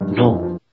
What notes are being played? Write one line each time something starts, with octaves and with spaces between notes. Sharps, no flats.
G2 G3
G2 G3
F2 F3
E3
F3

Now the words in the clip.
No.